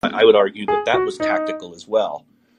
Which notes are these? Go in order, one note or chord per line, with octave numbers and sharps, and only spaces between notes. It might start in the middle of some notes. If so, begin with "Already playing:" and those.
G#4
F#4
D#4